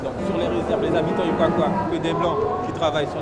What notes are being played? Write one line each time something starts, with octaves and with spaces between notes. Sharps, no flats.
F3 G3
A3 B3
A3 B3
G#3 A#3
F#3 G#3
F3 G3
F3
E3 F#3
F#3
F3 G3